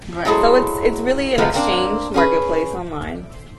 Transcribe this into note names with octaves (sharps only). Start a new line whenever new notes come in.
F#3 G#3 E4 G#4 A4 C5
C3 F3 G#3 A3 B3
A#3 C4 D4
C#4 G#4 B4